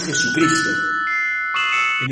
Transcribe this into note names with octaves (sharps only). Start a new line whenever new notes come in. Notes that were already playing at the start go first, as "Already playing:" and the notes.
F#6
E6 A6
C7
C#6 D#6 C7 E7 F#7
E6 C#7 E7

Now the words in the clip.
Jesucristo, en